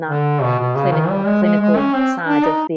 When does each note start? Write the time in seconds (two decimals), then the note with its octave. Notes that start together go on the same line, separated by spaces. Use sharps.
0.08 D3
0.42 B2
0.59 B2
0.75 C#3
0.92 D#3
1.09 G3
1.26 G#3
1.43 G#3
1.60 G#3
1.77 C#4
1.94 C4
2.27 D4
2.43 D#4